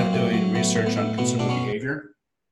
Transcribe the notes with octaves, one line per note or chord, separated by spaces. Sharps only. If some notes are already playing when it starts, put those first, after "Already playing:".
Already playing: F#3 A#3 C4
A2
F#3
A2 B3
A2
B3
A2
B2 B3
B2 D4
B3 C#4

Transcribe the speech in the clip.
of doing research on consumer behavior